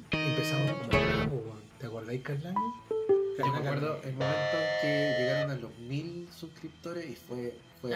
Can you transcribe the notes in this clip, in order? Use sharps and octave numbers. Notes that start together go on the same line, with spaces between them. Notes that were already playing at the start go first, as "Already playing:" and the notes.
D#3 D#5
C#4
E1 D2 A3 E4 G#4 C#5
B5
A4
G4
B5
C5 D#5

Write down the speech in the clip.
Empezamos Mucho como nada. ¿te acordáis, Carlanga? Yo me acuerdo el momento en que llegaron a los mil suscriptores y fue, fue,